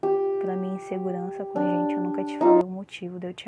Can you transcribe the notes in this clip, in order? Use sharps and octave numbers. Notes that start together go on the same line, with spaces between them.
G4
D4
D#4 F4